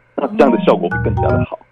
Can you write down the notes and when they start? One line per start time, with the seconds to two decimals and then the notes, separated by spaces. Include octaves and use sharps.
0.45 G3 D#5 A#5
0.56 F3
0.91 D2 A#2 G#5 F#6
1.04 F#2
1.17 F#4 G5 A#5
1.29 G#2 D3 F3 B3 D#5 F6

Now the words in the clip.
那这样的效果会更加的好。